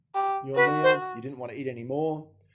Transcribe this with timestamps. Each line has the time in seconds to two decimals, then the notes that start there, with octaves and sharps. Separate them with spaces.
0.15 G4
0.56 F#4 B4
0.83 C5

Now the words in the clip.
your meal, you didn't want to eat any more,